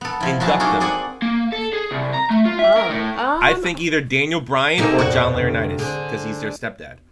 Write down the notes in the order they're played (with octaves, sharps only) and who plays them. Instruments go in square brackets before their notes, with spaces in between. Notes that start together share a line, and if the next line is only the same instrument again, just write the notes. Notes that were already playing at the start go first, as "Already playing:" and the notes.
[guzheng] B3 A4
F3 E4
F3 F#3 E4 F#4 G#4 A5
A#3 D#4 F#4 G#4 A4
C4 G#4 D5 F#5 G#5
[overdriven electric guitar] A#3
A4
G#4
C2
A#5
A3
F4
E5
A#4
A2
[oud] A#3 C4 D#4 [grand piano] G#4 A4
[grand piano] D#1 F2 D5 [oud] F#4
[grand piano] F1 D3
[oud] D3 [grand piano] G#4 C5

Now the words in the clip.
induct them? oh, um, I think either Daniel Bryan or John Laurinaitis because he's their stepdad.